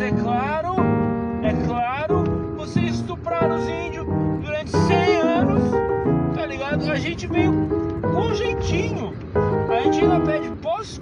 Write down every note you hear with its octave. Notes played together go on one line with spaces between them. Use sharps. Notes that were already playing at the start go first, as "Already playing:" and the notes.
Already playing: G#3
A#2
G#2 D#3 G3 A#3
E2 D#3
G2 E3 E4 G#4
A#2
B4
A#2 G4 A#4
G2 D#3
G2 E3 G#4 B4
G4 A#4
E4 G#4
B3 D#4
B3
G#2 D#3 A#3 C#4
G#3 B3
G4 A#4
G4 A#4
E2 C#3 E3 E4 G#4
E2 D#3
E4
G#2 D#3 D#4 G4
E4 G#4
G#2 E3 B4
A#4
G#4
G4 A#4
G#2 E3
G#2 D#3 G#4 B4
G4 A#4
G4 A#4
D#4 G4
E2 D#3 E4 G#4